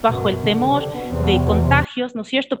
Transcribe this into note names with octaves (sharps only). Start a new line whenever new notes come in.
F#2 B2
B2
D3
D3
C3
D3
B2
E2 C3
B2
C3
E2 B2
C3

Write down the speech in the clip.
bajo el temor de contagios, ¿no es cierto?